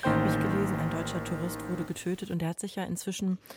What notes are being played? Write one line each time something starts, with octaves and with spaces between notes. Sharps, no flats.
A1 D#3 A#3 C5 G5 G6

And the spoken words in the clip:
habe ich gelesen. Ein deutscher Tourist wurde getötet und der hat sich ja inzwischen